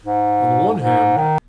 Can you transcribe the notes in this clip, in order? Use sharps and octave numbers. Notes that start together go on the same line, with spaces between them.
G#2
G#2
D#3